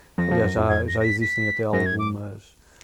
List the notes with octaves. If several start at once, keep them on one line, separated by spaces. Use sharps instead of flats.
F2 F3 A#6
F2 F3
F#2
F2
F2 G#6
A#6
A#6
B6
B6
F#2 A#6
G#6
D6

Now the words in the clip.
Aliás, já, já existem até algumas